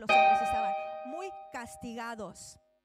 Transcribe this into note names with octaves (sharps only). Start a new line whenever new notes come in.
D#5 G5